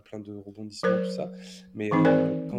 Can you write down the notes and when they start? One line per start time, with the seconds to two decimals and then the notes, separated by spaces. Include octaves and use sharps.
0.83 F#3 A#4 C5
1.91 D#3 E3 C4 D#4
2.05 C4 A#4 C5 D5 G#5